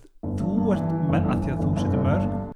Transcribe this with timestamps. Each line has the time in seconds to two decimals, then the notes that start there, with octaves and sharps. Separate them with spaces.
0.23 G1
0.40 G2
0.57 G2
0.74 E3
0.91 E3
1.09 G1
1.25 G1
1.43 E3
1.59 G1
1.77 G1
1.94 G1
2.11 G2